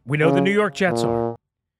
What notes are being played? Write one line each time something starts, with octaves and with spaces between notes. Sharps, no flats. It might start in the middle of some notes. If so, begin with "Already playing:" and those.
C#3
A#2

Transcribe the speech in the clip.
We know the New York Jets are.